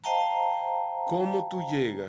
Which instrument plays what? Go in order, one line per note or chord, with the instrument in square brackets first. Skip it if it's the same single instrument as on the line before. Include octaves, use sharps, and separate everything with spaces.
[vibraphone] C5 D#5 F5 G5 A5 A#5